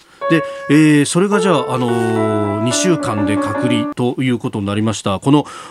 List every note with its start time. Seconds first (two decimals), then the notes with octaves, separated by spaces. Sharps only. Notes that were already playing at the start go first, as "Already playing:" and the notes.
0.21 C#5
1.32 A4
1.88 F#4
2.16 E4
2.44 E4
2.71 D4
2.99 C#4
3.17 D4
3.36 C#4
3.55 D4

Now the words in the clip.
で、えー、それがじゃあ、あのー、2週間で隔離ということになりました、この